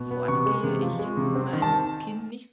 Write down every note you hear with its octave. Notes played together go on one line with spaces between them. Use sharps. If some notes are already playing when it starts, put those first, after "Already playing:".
Already playing: B2
B3
C3 C#6
G#3
C3
F3
G#3
C3
C4
D#3
A5